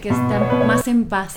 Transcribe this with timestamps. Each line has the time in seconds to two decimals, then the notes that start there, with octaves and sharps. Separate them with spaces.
0.10 B2
0.31 B3
0.41 C#5
0.50 B2 B4
0.61 C#5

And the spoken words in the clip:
que está más en paz.